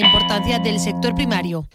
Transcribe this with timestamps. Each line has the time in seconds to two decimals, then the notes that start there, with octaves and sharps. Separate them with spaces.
0.02 F2 B5